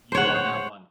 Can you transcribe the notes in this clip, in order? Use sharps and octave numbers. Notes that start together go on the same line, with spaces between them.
C5 C#5 F#5